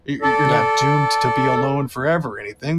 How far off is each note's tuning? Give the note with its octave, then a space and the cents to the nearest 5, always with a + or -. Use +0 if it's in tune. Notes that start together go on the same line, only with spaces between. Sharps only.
A4 +0 D5 -20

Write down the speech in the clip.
You're yeah. not doomed to be alone forever or anything.